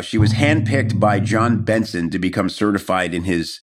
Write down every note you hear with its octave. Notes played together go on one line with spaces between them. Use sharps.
G#2 B2 D#3 A3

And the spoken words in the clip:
She was handpicked by John Benson to become certified in his